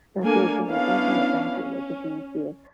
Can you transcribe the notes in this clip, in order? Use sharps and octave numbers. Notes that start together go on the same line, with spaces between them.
A3 A#3 D4 A4 G#5
B3 C#4 D4 E4 F5
C#4